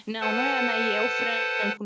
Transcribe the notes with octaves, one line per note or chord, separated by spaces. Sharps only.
A4 B4 C5 F#5 A5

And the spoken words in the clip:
Não, não é Anaí, é o Franco.